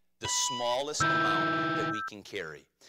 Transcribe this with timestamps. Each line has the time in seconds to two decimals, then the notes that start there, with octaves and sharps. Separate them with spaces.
0.25 B5
1.00 D#3 E4 E6 G6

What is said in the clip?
the smallest amount that we can carry.